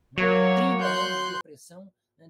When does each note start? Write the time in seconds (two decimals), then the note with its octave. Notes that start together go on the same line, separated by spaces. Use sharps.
0.18 F#3 A#3 C#5
0.81 C6 F#6 G6